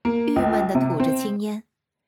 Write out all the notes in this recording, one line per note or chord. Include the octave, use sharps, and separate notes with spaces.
A#3
C#2
C3
C4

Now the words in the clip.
郁闷的吐着青烟。